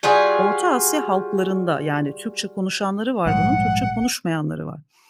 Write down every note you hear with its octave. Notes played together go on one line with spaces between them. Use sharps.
G3 F4 F#4 G#4
A#1 G#2 F3 G3 F#5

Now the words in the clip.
Orta Asya halklarında yani Türkçe konuşanları var bunun, Türkçe konuşmayanları var.